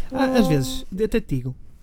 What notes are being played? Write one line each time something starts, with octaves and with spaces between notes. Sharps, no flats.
C4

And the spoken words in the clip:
Ah, às vezes, até te digo,